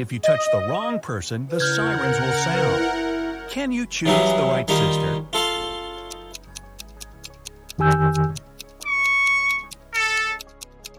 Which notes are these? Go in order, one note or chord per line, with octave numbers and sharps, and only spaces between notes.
D#5
C#3 A#4 F#5 F6 G6 G#6
E4
C#3 E3 F#3 G3 E4 G#4
D#3 G3 D#4 F4
F4 A4 F5 C6
F2 D#3 G4 G#5 E6 G6
C#6
A4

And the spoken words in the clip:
if you touch the wrong person, the sirens will sound. Can you choose the right sister?